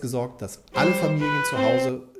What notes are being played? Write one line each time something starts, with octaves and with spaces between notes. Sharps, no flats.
G3 C5
B4
C4 C5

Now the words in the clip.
gesorgt, dass alle Familien zu Hause,